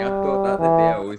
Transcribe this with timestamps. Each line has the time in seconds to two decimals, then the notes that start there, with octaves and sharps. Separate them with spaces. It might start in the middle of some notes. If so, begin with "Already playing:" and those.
Already playing: G3
0.59 E3